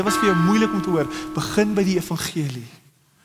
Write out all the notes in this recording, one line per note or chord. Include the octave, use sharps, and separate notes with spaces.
D#4 F4 C#6 E6 G6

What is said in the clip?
dit was vir jou moeilik om te hoor, begin by die evangelie.